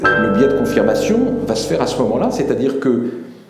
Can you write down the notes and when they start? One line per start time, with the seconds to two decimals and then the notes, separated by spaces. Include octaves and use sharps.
0.03 G1 D4 E6 G6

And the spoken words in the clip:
le biais de confirmation va se faire à ce moment-là, c'est-à-dire que